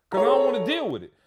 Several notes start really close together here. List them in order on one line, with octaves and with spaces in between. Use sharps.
A#5 C#5 G#4 A4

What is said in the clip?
Cause I don't want to deal with it.